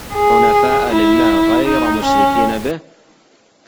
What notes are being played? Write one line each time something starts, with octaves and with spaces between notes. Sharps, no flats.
G#4
E4
D#4
C#4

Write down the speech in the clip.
حنفاء لله غير مشركين به.